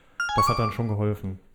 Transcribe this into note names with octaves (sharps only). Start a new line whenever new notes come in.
F6
G#5
C#6
D6